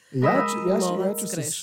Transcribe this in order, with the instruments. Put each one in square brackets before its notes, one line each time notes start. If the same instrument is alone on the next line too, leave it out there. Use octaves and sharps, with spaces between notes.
[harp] G#3 A#4 D#5 B5 D#6 E6